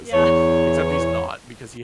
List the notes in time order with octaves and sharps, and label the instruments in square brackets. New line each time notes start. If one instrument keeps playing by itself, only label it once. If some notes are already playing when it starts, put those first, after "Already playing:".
[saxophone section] E2 C#5